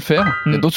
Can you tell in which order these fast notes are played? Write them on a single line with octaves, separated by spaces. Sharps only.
D#6 G6 B6 F6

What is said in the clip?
faire. Il y a Mm. d'autres